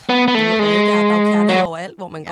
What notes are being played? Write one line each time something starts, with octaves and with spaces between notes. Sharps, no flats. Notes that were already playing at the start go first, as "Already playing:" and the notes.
B3
B3
A3
G#3
F#3